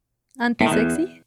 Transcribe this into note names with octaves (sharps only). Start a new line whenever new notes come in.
A2
D#3
E2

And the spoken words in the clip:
Anti-sexy.